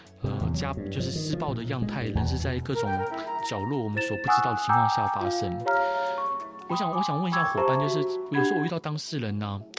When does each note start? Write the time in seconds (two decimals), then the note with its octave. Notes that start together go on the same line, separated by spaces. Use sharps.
0.24 C3
0.40 E2
0.54 F#3
0.77 G2
1.00 F3
1.16 D#3
1.33 F3
1.48 A#2
1.82 G#3
2.01 G2
2.15 E2
2.44 B2
2.73 A#4
2.86 G5
2.98 A#4
3.10 E4
3.26 A#5
3.41 A#5
3.95 E4 C5 A6 E7
4.28 F#5 G#5 C#6 D#6 E6 F#6
4.69 G5 G#5 A#5 D6 E6 G6
5.21 F4 F5
5.65 G4 C#5 F5 A#5 F6
6.18 C#6
6.70 G5 B5 C6 D#6
6.93 G#5 D6
7.32 G5 B5 C#6 D6 E6 G#6
7.57 G4 C5 E5 A5 A#5 C#6
7.86 F#4
8.34 D4 G4 F#5 B5 G#6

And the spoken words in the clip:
呃家就是施暴的样态，仍是在各种角落我们所不知道的情况下发生。我想，我想问一下伙伴，就是有时候我遇到当事人呢、